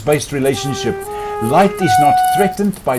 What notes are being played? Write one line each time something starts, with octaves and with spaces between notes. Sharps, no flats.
G4
G#4
F#5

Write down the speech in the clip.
based relationship. Light is not threatened by